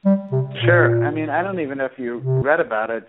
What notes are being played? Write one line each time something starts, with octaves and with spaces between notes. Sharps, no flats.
G3
C3
A#2
C3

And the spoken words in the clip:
Sure. I mean, I don't even know if you read about it.